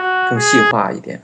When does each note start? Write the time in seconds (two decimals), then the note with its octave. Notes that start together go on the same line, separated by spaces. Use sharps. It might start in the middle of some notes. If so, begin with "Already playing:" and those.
Already playing: F#4
0.37 G#4